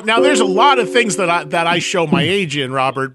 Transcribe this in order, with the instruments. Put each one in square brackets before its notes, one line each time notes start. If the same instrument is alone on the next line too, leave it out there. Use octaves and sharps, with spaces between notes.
[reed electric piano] C#4 F#4 C5